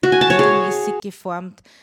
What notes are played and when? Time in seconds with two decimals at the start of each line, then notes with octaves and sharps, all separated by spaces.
0.03 F#4
0.12 G#5
0.21 A5
0.30 C#5
0.39 G#4